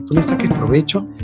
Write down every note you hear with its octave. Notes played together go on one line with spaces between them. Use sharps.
D4
C4
A#3
D3